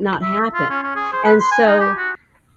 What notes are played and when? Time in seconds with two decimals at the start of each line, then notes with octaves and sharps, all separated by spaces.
0.22 E5
0.54 F4
0.70 C#4
0.83 C#4
0.96 G#4
1.13 C5
1.24 B4
1.40 C6
1.52 G#5
1.67 D#4
1.80 G4
1.97 F#4